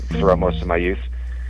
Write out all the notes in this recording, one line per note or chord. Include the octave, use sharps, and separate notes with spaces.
E2 A#3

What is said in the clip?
throughout most of my youth.